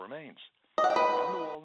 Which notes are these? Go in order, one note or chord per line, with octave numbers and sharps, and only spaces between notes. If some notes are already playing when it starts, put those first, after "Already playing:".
D#5
F#5
G5
B4